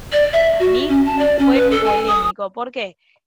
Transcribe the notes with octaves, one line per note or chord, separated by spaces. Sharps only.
D5
E5
F#4
C#4
A5
D5
C#4
B4
A4
G#5
D#6